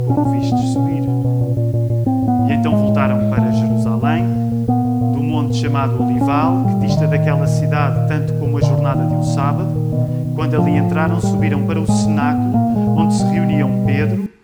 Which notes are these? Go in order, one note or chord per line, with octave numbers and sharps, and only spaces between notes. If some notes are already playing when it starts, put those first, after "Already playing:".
Already playing: B2
A#2 C#4
D4
A#2 C#4
A#2
B3
A#2 C4
B2 C#4
B2
B2
B2
A#2
A#2
A#2
A#2
A2 C4
A2
B3
A2
A#3
A2
A2 G#3
A2
A2
A2
A#2 A3
A#2
A#2
A#2
A#2 A#3
A#2
A#2
A#2
A#2 B3
A#2
A#2
A#2
A#2
A#2
A#2
A#2
A#2 B3
A#2
C#4
A#2
C4
A#2
A2 G3
A2
D3
A2 D#3
A2
A#2
A#2
A#2
A#2
A#2
A#2
A#2
A#2
A#2 D3
A#2
A#2 D#3
A#2
A#2
A#2
A#2
A#2
B2
B2
B2
B2
A2 F3
A2
A2
A2
A2 G3
A2
A2
A2
A2 G#3
A2
A2 B3
A2
A#2 A#3
A#2
G#3
A#2
G#3
A#2
B2 G3
B2
B2
B2
A2
A2